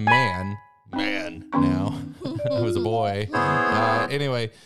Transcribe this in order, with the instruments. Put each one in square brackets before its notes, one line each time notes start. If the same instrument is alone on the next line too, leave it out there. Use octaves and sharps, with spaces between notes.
[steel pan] G#5 B5
[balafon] C4 D#4
D#3 B3 C#4 C#6
[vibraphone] D5
F4
F5
[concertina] B3 E4 G#4 C5 C#5